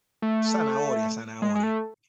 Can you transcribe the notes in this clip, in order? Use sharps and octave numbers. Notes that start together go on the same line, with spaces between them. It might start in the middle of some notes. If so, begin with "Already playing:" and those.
A3
G#3
G#3
A3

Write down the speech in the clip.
zanahoria, zanahoria.